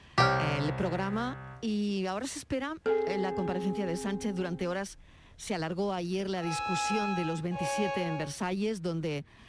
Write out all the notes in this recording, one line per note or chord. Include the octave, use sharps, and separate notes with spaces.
C2 G4 C#5 G5 F6
C4 G#4 A4
G#5 E6
C#5 G#5